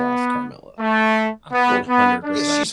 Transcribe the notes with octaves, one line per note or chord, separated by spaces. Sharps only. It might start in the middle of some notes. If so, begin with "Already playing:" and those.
Already playing: B3
A3
B3
B3
D4